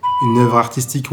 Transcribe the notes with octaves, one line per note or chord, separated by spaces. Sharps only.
B5